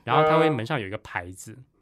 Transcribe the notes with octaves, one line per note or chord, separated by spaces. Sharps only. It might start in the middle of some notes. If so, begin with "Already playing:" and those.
D#3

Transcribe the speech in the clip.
然后他会门上有一个牌子